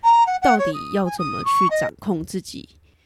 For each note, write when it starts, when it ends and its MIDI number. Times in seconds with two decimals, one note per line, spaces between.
0.04 0.24 82
0.26 0.36 78
0.42 0.58 78
0.58 0.70 73
0.74 1.01 87
1.05 1.14 80
1.18 1.44 87
1.45 1.68 85
1.70 1.87 75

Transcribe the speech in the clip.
到底要怎么去掌控自己，